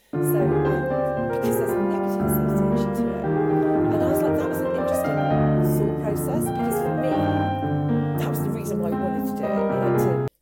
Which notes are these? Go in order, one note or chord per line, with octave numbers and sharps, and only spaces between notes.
D3 F4
F4
D#2 G4
G#4
C4 C5
C4 D5
A#2 C5
A#4
A#2 G#4
G4
G3 F4
G3
D2
G3
A#3
A#3
D#3 G4
G#4
D#3 G4
D#4
F2 F4
D#4
F2
G4
F2 A#4
C5
F2
C5
C4 D5
D#5
D3 F5
G5
D2 D#5
F3
D3
F2
A#2
G5
A#3 F5
G#4
D#3 C5
D#5
G2 G5
G5
C4 G5
D3
A#3
F2
F2
G#3
C4
C4
G3 D#5
A#4
C3 G4
F4
A#2 G#4